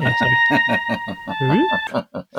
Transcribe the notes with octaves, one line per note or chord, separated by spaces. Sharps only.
A#5
A5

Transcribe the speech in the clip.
Yeah, sorry.